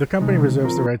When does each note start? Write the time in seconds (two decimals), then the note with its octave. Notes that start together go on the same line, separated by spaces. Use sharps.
0.20 C3 D#3 G#3 D#4
0.60 C#3 F3 C4 F4 A#4